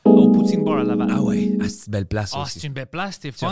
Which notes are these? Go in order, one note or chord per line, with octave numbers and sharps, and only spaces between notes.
G3 A3 B3 D#4 G#4